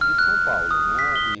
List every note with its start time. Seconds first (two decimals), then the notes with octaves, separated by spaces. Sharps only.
0.01 F6
0.19 F#6
0.71 D#6
0.99 B6
1.16 G7